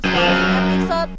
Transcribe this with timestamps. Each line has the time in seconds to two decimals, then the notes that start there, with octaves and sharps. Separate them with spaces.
0.05 F#2
0.16 F3
0.27 F#2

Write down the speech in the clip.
Story episode